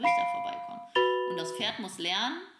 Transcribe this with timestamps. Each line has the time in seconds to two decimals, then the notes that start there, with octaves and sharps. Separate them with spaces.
0.03 F5 B5 C7 D7
0.95 F#4 B4 B5 A6 F7 G7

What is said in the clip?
Richter vorbeikommen. Und das Pferd muss lernen,